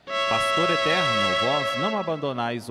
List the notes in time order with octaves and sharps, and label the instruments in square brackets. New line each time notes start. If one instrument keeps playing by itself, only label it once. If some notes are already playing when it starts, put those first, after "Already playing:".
[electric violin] C#5 E5